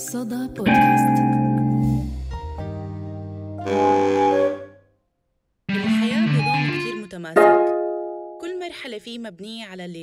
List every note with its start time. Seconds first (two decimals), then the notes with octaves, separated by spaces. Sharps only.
0.66 C2 A3 C4 D4 G5 G#5
3.66 G2 G#3
4.13 G#5
4.30 C#5
5.70 G3
5.84 A3
6.12 A3
6.27 D3
6.39 G#5
6.54 D3
6.70 F4
7.36 F4 G#4 D#5 G#5